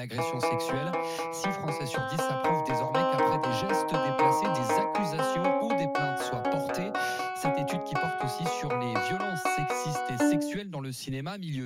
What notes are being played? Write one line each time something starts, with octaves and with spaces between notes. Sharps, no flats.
E3
E3
C4
E3
E3
G3
E3
C4
C4
D#3
D#3
C4
D#3
C4
D#3
C4
D#3
C4
D#3
G#3
C4
C#4
C#4
F#4
B2
C#4
B2
F#4
F#4
C#4
G#3
F#4
G#3
B3
B3
F#4
F#4
F#4
B3
F#4
D4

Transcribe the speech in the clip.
agression sexuelle. 6 Français sur 10 approuvent désormais qu'après des gestes déplacés, des accusations ou des plaintes soient portées. Cette étude qui porte aussi sur les violences sexistes et sexuelles dans le cinéma, milieu